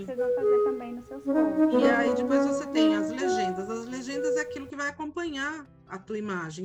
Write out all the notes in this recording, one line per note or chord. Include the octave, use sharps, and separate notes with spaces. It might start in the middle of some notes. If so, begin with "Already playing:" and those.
B4
G#4
C#4
D#4
D#4
B3
C#4
B3
C#4
D#4
F#4
B4